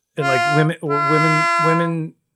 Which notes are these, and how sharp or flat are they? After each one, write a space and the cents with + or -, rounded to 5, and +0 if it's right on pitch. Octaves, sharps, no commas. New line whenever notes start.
F4 -5
F4 -40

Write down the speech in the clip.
and like women or women women